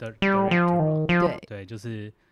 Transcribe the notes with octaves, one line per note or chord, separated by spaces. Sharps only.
G3
F3
D#3
F3